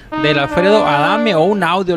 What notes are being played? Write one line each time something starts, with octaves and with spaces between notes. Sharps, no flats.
D#4
D4